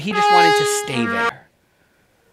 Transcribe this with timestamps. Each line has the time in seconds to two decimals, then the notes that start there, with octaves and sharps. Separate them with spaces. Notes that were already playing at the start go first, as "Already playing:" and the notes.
0.13 G#4
0.93 A#3